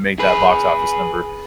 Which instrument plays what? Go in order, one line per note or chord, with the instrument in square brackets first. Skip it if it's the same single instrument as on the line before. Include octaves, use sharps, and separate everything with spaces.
[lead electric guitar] G#4 B4